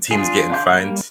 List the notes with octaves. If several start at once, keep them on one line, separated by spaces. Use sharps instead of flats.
D4 F4 G#4
C#4 F5 C6 D6 G6
G3 A#3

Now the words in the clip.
teams getting fined.